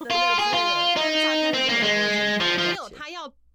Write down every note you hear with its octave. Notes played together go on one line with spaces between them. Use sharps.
F4
G#4
F4
D#4
C4
A#3
G#3
F3
F3